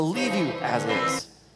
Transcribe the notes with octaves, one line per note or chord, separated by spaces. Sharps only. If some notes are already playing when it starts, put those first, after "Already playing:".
G2 D#4 C5
E3
A#2 D3
E3 C4 B4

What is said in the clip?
leave you as is.